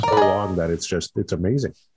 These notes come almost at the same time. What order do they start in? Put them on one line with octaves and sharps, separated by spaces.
A#4 D5 B4 G#4 D#5